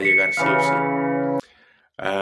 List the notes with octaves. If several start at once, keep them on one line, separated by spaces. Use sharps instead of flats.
B6 C#7
C#3 E3 F5